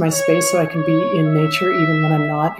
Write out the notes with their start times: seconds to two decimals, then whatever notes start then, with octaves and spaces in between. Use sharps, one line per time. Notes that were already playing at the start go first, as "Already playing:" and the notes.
0.11 C#5
0.73 C#5
1.24 E5